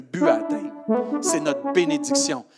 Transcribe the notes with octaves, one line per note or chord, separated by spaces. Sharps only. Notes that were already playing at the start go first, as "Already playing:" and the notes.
D4
E4
D4
A3
B3
D4
F#4
E4
C#4
C#4
D4
C#4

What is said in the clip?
but à atteindre. C'est notre bénédiction.